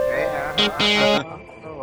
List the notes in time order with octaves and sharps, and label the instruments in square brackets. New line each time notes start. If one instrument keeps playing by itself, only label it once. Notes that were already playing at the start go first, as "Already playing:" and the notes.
Already playing: [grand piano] C5 D5
[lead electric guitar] G#3
G#3
[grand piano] C#5 D#5